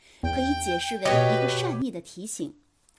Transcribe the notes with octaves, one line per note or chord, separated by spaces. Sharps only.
E2 G5
B2 G4 B4 C#5 D#5